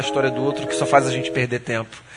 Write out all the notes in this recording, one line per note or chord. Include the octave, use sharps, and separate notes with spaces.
D#4 G#4 C#5 G#5
D#5
D#4 G#4 C#5 D#5
E5
E4 G#4 B4 D#5
D#5
E4 G#4 B4 E5